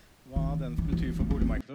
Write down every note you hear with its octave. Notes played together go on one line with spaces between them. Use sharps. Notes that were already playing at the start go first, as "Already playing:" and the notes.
D#3
E3
E3
A3
C4
C4